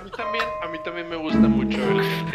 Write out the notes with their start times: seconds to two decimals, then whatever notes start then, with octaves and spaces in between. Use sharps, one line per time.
0.19 D#5 C6
1.29 C#2 G#3 A3 E4
1.82 D3 E3 G4 F#5